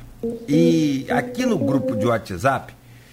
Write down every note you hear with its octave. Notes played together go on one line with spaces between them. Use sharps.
A#3
B3
B3
C4
C#4
C4